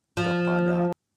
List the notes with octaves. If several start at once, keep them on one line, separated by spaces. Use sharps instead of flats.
F3